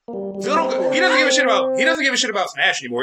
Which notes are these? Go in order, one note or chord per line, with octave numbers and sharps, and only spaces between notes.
A#3
G3
G3
C4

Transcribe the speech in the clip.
Bill don't. Go, he doesn't give a shit about. He doesn't give a shit about Smash anymore.